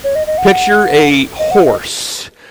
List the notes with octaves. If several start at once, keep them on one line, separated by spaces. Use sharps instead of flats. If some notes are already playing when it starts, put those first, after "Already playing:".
C#5
D#5
D#5
F#5
D#5
F#5
D#5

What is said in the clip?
Picture a horse